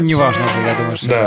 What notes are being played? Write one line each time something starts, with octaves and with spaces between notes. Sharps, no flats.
E3 D5
F3 C#5
C5
F#3 A#4
E3 G#4
G4